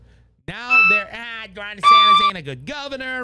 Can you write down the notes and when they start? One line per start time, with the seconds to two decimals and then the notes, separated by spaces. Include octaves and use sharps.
0.71 E6
1.84 D6